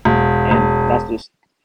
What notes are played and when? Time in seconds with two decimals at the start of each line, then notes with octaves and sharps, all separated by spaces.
0.05 E1
0.51 E1